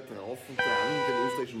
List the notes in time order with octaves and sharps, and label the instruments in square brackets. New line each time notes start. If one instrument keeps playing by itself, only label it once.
[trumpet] B4 [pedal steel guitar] G5 [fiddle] B5